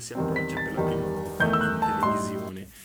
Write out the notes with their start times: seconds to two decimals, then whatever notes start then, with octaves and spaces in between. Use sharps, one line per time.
0.15 E2 D#3 G3 C4
0.36 B6
0.57 A6
0.77 E2 D#3 G3
1.40 E2 D#3 A3 G6
1.53 E6
1.61 F#6
1.82 A5
2.03 A2 G3 D#4 C6